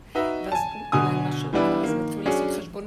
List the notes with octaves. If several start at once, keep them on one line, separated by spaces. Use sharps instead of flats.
D#4 F#4 B4 D#5 E5
G#5 A5
B2 D3 G#5 D#6
E3 G3 B3 D4 E4
D#3 A#3
F#3 C#4 D4 G#4